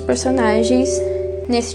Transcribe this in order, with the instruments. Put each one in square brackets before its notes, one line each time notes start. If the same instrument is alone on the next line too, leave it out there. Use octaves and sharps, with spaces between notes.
[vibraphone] F#4 D5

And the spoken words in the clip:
personagens nesse